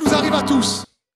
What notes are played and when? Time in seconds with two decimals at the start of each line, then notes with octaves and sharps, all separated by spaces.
0.06 C2 G2 C3 G#3 A3 B3